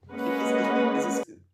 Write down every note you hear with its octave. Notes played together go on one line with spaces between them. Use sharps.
G#3 A#3 C#4 B4 D#5 F#5